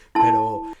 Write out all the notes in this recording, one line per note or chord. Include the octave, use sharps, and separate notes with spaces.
E4 A5